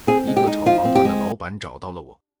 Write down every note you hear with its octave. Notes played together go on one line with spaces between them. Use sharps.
C4 G#4
G#3
G4
D#4
F3 F4
C4
G4
G#3